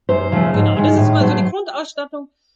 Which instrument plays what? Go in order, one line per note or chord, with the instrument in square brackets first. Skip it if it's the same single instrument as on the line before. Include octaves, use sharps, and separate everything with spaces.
[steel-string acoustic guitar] F#2 C5
C#3 F3 A3
G#2
D#3 G#3
A2
F#3 A3 C5